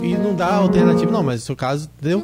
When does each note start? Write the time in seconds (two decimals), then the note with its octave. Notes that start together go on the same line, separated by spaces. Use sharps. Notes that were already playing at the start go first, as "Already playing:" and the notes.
Already playing: A#3
0.11 G#3
0.44 F#3
0.68 G#3
0.78 F3 A#3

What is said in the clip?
E não dá alternativa. Não, mas no seu caso, deu.